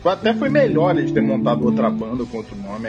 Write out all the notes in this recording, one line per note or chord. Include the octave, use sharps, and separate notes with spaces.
A3
D3
D3
E4
A3
D3
A3